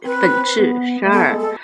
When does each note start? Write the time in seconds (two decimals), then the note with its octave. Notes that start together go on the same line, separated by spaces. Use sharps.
0.05 C4 B4
0.59 B3
1.05 A3
1.13 B3 A4
1.31 G#3
1.40 A4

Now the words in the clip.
本质，然而